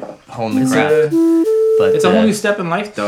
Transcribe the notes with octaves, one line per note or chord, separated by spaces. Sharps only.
C4
A#4
E4
A4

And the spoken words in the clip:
hone the It's craft. a but it's a uh, whole new step in life, though.